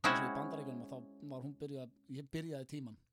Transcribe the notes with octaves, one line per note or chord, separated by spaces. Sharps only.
G#3 C4 C#4 E4 F#4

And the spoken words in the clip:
eins og í bandaríkjanum og þá var hún byrjað ég byrjaði tíman